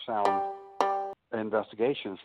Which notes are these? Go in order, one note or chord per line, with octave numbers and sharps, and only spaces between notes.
G3
G3